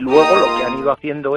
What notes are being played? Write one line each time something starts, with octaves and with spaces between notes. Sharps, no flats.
A#3 D#4 G4 A#5 D#6
A#3 F4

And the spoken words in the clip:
luego lo que han ido haciendo